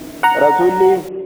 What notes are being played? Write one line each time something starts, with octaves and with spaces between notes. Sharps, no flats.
F#5 A#5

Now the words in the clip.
رسولي